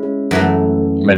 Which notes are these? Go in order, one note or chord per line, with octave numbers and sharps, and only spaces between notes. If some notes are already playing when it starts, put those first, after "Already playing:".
Already playing: G#3 C#4 E4
F#2 E3 A3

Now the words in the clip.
Hombre,